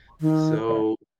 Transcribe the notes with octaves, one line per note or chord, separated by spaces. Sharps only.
D#3